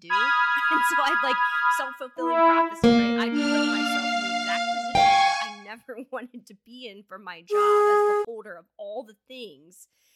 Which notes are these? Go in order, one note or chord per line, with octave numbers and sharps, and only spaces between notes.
B5 D#6 F6 G#6
E4
A#3
D4 F6
F5
F5 G5 G#5 C#6
G#4